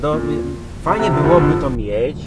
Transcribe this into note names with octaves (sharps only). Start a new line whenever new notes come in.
A#2
C3
C3
D3 F3
D#3 G3
D3 F3